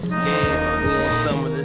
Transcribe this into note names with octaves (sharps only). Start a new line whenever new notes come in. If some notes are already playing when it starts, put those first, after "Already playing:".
D#4 D#5